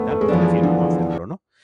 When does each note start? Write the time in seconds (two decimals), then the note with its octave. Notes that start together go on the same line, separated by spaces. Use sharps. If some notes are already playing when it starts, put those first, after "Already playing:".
Already playing: F2 D3 A3 B3
0.10 A3
0.21 G#3
0.28 E3 F3 B3 D4
0.42 G#3
0.63 D3
0.99 D3